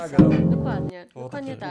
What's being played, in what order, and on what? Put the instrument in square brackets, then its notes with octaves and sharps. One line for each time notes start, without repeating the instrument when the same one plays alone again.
[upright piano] F1 D#2 D#3 [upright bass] F3